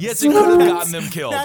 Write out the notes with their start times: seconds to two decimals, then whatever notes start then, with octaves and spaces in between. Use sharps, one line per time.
0.22 D4
0.33 G#4
0.44 F4